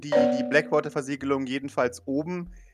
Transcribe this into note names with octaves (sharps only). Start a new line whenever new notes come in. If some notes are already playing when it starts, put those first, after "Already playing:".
B3 B4 C#5 D5